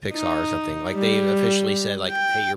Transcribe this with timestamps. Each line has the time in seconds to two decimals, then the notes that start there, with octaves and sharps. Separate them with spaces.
0.13 D#4
0.94 G3
2.10 G5